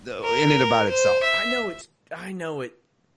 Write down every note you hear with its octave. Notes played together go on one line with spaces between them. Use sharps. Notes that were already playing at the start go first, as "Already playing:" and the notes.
A#4
C5
E5